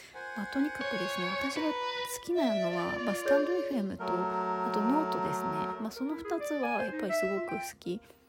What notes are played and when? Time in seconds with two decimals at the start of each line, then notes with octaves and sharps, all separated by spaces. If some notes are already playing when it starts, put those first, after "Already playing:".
0.14 C5 F#5 G#5
0.81 C#5
1.57 B4 A#5
2.35 D5 E5
2.71 F4
3.25 G#4 C#5
4.00 F#3 A3 A#4
5.97 A#4
6.11 E4
6.25 G#4
6.40 D5
6.63 G#5
6.79 C5
6.92 D#4
7.10 E5
7.37 F4
7.49 G5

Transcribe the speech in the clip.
まあ、とにかくですね私が好 きなのは、まあ、スタンド FM と あとノートですね、まあ、その2つはやっぱりすごく好き。